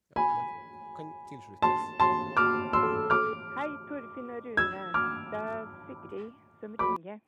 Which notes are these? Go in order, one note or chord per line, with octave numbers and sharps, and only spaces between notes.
G#5 B5
A5 C6
A5 C6
D6 F6
C6 E6
D6 F6
E6 G#6
D6 F6
B5 D6